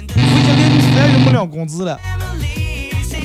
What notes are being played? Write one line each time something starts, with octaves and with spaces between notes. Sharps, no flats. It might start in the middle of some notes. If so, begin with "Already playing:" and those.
B2 D3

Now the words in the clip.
我已经连住三月没领工资了。”